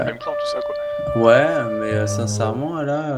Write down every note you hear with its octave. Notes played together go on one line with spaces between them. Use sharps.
D5
G#2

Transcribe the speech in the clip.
le même clan, tout ça, quoi. Ouais, mais euh, sincèrement, là.